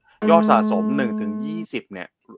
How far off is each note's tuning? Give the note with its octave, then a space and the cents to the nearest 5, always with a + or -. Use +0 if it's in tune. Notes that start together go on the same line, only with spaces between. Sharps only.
A3 -45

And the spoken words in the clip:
ยอดสะสมหนึ่งถึงยี่สิบเนี่ย